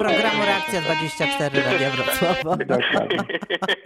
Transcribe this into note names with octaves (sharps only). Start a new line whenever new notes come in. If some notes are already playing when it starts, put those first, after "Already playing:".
C#4
D4
D#4
C#4
C#4
C4